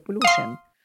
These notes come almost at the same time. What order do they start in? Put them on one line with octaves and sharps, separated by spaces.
D#6 F5 C6